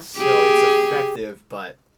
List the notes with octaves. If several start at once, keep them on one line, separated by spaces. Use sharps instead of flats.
G4 G#4